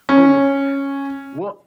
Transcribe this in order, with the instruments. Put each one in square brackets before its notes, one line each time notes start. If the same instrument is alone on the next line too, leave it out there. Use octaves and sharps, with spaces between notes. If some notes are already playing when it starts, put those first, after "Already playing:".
[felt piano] C#4